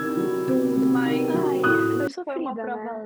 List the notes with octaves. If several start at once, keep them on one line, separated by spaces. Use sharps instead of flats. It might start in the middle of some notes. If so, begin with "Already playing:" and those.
Already playing: C3 D#3 E6 G#6
F#3
C3
C3
D#3
F#3
A2 D#6 F#6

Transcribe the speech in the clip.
e tudo, mas Ai, não, foi foi uma prova né?